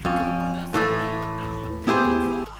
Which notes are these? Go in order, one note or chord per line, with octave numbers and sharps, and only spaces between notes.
F2 C#4
A2 E3 A3
B3 E4 G4 G#4 C5